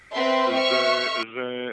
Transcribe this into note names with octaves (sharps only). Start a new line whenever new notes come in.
C4 B4 E5 C6
E5 C#6 F6